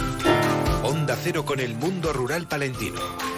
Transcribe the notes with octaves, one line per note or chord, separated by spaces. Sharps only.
A2 D3 D#4 F4